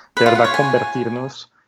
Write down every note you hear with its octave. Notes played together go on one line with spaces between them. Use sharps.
B4
F4
F#5
C#5
G#5